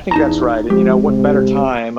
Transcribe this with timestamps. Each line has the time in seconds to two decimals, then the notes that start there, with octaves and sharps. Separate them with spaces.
0.11 E2 D#4 A5 A#5
0.70 F3 G#3 G4
1.06 C3